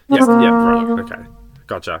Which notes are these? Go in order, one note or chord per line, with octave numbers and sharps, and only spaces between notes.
C#4
C4
A#3
A#3